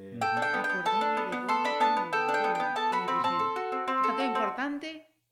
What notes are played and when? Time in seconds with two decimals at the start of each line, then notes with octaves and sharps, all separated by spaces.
0.21 A4 G5
0.37 D4
0.42 G5
0.54 B3
0.64 G5
0.69 B3
0.86 A4 A5
1.01 D4
1.17 B3
1.32 B3
1.49 A4 C6
1.65 D4 B5
1.80 B3 A5
1.97 B3
2.13 A4 G5
2.29 D4
2.34 G5
2.44 B3
2.55 B3 G5
2.76 A4 A5
2.92 F#4 B5
3.08 C4 B5
3.24 C4 A5
3.39 A4
3.56 F#4
3.72 C4
3.88 C4
4.04 A4
4.20 F#4
4.35 C4